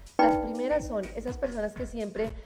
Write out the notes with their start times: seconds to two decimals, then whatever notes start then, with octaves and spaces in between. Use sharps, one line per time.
0.19 D4 D#4 B4 D5 G5 B5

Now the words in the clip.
Las primeras son esas personas que siempre